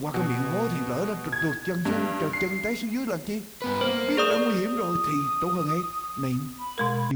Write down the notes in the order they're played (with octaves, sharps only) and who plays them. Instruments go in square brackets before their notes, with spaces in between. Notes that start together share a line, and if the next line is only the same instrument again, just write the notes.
[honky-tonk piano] B2
G#6
G2
C7
[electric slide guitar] G2 B3 B4
[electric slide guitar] A#3 [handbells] C5
[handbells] G#4 D5 D#6
[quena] D#6
B5
[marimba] B2 G#3 A#4